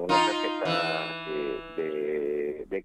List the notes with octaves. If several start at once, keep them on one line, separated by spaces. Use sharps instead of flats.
D#4 F4
E3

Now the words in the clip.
una tarjeta eh, de,